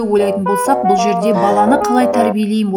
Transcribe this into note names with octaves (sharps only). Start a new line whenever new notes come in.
G2
B4
B2
F#4
A#3
G#3
A#2
G#2
C2
G#4
G2
G#2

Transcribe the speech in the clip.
ойлайтын болсақ бұл жерде баланы қалай тәрбиелеймін